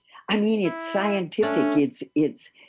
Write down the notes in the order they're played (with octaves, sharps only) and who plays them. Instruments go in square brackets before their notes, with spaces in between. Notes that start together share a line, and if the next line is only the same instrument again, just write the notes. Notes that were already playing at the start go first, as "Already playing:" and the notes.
[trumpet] E4
[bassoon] A3 [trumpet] C#4 [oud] D4